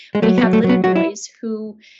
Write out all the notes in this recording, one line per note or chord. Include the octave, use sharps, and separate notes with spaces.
G#3
F#3 A3
B3
F#3
A3
F#3
B3
F#3 F#4
E4